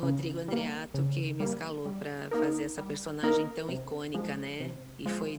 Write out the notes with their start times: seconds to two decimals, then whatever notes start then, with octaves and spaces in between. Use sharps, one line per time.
0.03 C#3
0.48 G3 A#3
0.94 C#3
1.40 G3 A#3
1.86 G3
2.31 A#3 D#4 A#4
2.78 G3
3.23 A#3 D#4 A#4
3.68 C3
4.14 F3 G#3
4.60 C3
5.06 F3 G#3